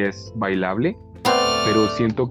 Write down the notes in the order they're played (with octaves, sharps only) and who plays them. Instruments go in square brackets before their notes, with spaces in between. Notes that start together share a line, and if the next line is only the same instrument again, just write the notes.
[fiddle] A3 F6 [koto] B3 C4 [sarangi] D5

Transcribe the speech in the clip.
es bailable, pero siento